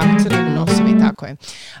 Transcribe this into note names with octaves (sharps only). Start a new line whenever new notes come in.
E3 G3 G#3
A#3 F#4
G3 A3 F#4